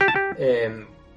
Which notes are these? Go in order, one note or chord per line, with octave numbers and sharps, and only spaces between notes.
G4
A5
G4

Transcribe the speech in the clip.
Em,